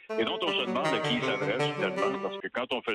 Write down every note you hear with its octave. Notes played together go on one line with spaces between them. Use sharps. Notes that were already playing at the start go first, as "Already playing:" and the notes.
A3
G3
F#3
D#3
D3
C3
D3
D3
F#3
G3